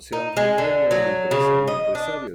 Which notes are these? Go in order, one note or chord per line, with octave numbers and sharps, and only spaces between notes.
D#4
G#3
D3
F#3
C#3
D#5
D4